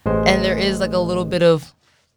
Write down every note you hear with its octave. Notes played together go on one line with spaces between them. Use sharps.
A1 G#3 C5